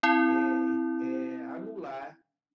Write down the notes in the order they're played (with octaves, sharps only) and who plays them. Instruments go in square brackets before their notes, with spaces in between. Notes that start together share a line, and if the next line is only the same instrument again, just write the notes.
[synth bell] C4 E4